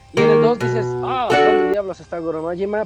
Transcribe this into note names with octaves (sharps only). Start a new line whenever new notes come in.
D#3 A#3 A#4
B2
D4 F#4 A4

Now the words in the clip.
Y en el 2 dices, ah, ¿dónde diablos está Goromajima?